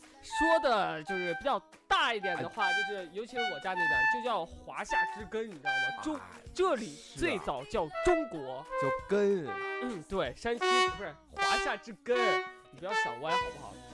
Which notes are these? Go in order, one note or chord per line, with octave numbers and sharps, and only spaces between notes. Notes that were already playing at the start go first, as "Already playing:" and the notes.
A5
G5
G5
G5
F#5
A5
A5
G5
E5
C5
G4
F#4
G4
F#4
A4
B4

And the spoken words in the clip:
说的就是比较大一点的话，就是尤其是我家那边就叫华夏之根，你知道吗？中这里最早叫中国，叫根。嗯，对，山西不是华夏之根。你不要想歪好不好？